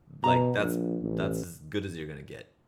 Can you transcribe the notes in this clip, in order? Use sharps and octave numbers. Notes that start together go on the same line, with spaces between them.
B2 A#5
A#1
A1